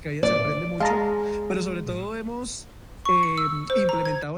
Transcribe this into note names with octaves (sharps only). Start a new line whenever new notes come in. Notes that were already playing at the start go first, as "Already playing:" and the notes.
D5
G#3 F5 A5 A#5
C#6
C#7
E6
C5
A#5
G#6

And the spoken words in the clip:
caídas se aprende mucho, pero sobre todo hemos eh, implementado